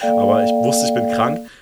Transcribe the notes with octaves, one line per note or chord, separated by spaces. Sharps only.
A#3 A4 D5 F5 G5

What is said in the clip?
Aber ich wusste, ich bin krank.